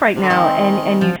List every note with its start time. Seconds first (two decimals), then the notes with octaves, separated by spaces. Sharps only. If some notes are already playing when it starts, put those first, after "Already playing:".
0.16 C3
0.23 D3
0.30 D#3 G#3 C4
1.01 F3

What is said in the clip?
right now and, and you